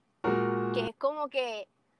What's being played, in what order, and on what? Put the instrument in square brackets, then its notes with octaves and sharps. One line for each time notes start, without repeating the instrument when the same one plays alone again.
[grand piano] A#2 G#3 F#4 A#4